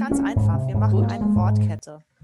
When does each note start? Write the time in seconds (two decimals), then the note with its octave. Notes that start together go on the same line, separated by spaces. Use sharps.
0.11 C#4
0.36 G#2
0.53 C3
0.74 G#2
1.02 A#3
1.21 G#3
1.35 G#2